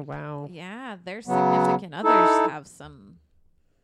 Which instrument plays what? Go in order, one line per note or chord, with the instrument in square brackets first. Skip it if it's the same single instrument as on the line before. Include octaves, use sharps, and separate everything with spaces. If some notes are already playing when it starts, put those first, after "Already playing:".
[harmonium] C#3 F#3 B3
D#4 E4 A4